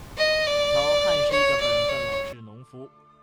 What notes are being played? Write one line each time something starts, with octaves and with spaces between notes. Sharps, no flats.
D#5
D5
C#5
D5
C#5